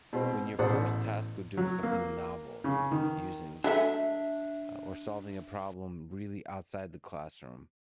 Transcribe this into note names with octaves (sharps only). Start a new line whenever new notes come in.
B2 C4
A1 B2 C5 D5 F#5 D#6
F#3
A#3
C#3
D#3
F#3 G#3 A3 D4 E5